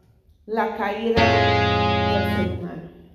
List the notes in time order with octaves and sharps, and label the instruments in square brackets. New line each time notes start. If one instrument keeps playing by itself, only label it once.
[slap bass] F2 A2 F3 [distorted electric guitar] G#3 [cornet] G#4 [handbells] C#5 F5 B6